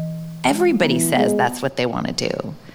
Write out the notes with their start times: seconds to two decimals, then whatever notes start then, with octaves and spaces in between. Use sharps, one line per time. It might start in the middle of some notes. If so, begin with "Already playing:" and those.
Already playing: E3
0.50 G#3
0.82 E3 B3
1.15 G#3 B3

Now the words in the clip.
everybody says that's what they want to do.